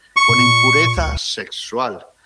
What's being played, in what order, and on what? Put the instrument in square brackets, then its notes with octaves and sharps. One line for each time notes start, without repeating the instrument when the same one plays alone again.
[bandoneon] C#6
[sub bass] A#2
C#2